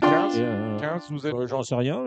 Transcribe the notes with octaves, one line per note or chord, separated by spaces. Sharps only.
D4 F4 G5 C6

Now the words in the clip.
15 15 vous êtes... J'en sais rien.